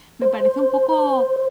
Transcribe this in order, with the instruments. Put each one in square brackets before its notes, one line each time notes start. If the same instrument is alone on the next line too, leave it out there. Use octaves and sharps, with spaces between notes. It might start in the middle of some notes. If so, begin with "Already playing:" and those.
[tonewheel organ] C5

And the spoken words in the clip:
me parece un poco